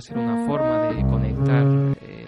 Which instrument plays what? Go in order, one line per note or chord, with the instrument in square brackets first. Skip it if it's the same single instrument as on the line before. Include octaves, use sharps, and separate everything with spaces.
[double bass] A#3
D#4
C2
C#3